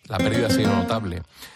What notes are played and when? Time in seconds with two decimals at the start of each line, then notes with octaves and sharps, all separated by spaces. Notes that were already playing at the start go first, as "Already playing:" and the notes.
0.19 C4
0.34 C#4
0.49 C4
0.64 A#3